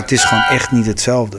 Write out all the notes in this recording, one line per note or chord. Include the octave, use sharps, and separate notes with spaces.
F#5 G5 B5 F6